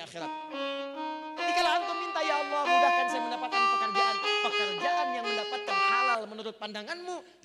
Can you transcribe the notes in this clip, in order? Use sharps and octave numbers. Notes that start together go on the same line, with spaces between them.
D#4
C#4
D#4
F4
G4
G4
F4
D#4
G4
G4
G#4
G#4
F4
G#4
G4